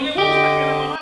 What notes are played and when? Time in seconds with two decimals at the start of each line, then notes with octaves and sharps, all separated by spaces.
0.18 D3 G4 D#5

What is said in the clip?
le gusta que la mamá